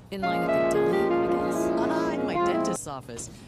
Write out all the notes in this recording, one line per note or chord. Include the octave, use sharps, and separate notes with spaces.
A#2 F3 G#3 C#4 F5
E5
G#4
G4
F4
F4
E4
F3 G#3 C4 F4
E4